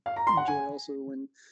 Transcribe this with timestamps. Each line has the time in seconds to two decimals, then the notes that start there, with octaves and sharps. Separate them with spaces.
0.06 F5
0.16 A#5
0.27 C6
0.37 F#5
0.48 G#5